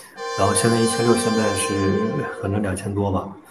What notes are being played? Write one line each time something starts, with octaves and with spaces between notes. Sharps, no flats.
A#4 C5 D5 G5